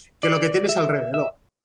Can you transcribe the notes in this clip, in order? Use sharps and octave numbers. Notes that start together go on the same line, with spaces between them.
D5
E5
E5